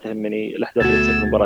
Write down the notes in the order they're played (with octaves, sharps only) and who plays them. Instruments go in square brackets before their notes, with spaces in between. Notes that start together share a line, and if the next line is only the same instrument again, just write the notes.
[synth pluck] D2 B2 A3 [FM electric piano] F#4 G#6 A6 [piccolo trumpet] E6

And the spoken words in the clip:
تهمني الأحداث اللي تصير في المباراة